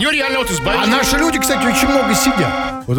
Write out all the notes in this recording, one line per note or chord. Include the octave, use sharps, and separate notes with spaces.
A#4
C4
C#4 F5 C#6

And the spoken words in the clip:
нее реально вот А избавиться. наши люди, кстати, очень много сидят. Вот